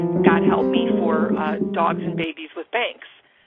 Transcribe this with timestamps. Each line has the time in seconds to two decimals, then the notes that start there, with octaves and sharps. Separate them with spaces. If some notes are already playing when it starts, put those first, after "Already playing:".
Already playing: E3 F3
0.16 F#3
0.26 G3
0.37 F#3
0.47 G3
0.61 C4
0.75 A#3
0.90 G#3
1.04 A3
1.18 G#3
1.32 G3
1.46 G#3
1.61 G3
1.90 F3
2.03 E3